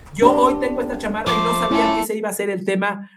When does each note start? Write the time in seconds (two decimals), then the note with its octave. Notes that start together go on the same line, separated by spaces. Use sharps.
0.22 C4 D4 G4
1.26 F3 A3 C5 D6
1.71 A3 C#4 E4 F4 A4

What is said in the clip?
Yo hoy tengo esta chamarra y no sabía que ese iba a ser el tema